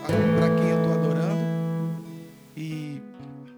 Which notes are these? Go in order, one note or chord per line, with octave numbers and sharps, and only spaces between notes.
E3 A3